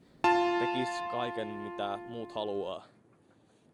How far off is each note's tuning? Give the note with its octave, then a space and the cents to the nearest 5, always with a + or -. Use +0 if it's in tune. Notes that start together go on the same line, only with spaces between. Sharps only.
F4 +0 A5 +0